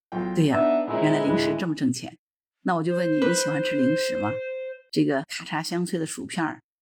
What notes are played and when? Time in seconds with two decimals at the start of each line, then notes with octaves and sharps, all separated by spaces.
0.12 B1 F4 G5
0.52 B3 D4 D#4 E5
0.87 A#2 G#3 C4 E4
1.23 D2 A2 B4
2.87 C5
3.22 B4